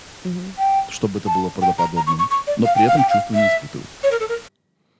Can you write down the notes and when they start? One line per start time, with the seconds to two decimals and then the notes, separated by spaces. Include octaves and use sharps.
0.58 G5
1.27 A5
1.62 G5
1.79 A#5
1.97 A#5
2.07 C#6
2.19 C#6
2.31 C#6
2.47 D5
2.65 F5
2.75 G5
2.88 F5
2.98 G5
3.09 F5
3.34 E5
4.03 C#5
4.11 A#4
4.20 A4
4.29 A#4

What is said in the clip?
Мгм. чтобы это было правдоподобным, но при этом чувства не испытывать.